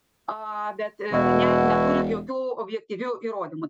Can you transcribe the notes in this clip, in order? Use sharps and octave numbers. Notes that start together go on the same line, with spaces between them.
E1 B2 E4 F#4